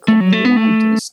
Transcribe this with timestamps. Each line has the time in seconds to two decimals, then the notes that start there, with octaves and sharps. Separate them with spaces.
0.08 A3
0.20 F#3
0.32 A3
0.45 B3
0.56 A3